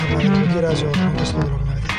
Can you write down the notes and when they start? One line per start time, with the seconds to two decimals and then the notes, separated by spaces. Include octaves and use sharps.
0.08 E2
0.23 G3
0.45 F3
0.66 D1
0.96 F#3
1.11 B1
1.31 D#2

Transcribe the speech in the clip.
Habla de lo que quieras, yo contesto de lo que me dices.